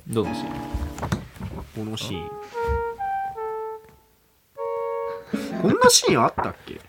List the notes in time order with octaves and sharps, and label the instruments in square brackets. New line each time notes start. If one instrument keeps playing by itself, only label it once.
[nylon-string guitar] E2 C#3 A#3 D4 E4 G#5
[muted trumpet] G#4
A#4
G5
A4
[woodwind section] A#4 C#5
[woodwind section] E2 G2 [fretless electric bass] G#3 A3 C#4
[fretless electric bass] F3 F#3 [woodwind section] G#3 A3 C4